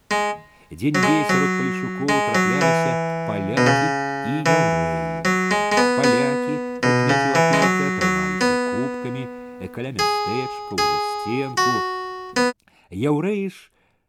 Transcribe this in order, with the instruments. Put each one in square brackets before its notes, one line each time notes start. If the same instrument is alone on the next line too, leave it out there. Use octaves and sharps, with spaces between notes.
[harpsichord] G#3
F#3
G#3
F#3
G#3
F#3
E3
B2
C#3
E3
F#3
G#3
G#3
B3
B3
B2
C#3
E3
G#3
F#3
F#3
B3
G#4
G#4
F#4
B3